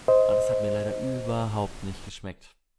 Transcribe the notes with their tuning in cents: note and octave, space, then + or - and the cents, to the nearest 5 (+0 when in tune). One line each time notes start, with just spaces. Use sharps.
C5 -5 D#5 +20